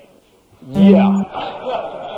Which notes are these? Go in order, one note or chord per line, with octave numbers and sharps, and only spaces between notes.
G3